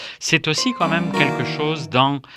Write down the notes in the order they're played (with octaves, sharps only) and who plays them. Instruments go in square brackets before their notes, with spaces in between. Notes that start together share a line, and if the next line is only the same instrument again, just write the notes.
[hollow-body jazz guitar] C5
[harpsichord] C2 C#3 G3
[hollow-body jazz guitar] D#3 E3 A#4 [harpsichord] A#3 D4 F#4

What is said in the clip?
C'est aussi quand même quelque chose dans